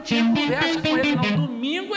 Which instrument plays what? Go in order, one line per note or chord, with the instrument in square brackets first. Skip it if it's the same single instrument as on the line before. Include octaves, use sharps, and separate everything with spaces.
[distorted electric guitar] A#3
D4
E4
D#4
D4
G#3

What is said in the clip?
tinha conversa com ele, não. Domingo